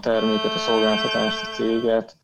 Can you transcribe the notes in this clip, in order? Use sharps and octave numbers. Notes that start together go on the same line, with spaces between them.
A3 G6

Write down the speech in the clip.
terméket, a szolgáltatást, a céget,